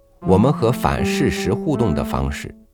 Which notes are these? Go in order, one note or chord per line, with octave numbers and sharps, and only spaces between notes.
F3
A3
G3
G3
A3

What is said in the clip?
我们和反事实互动的方式，